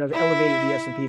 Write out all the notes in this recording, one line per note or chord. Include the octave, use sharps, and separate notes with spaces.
E4 E5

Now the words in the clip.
have elevated the S&P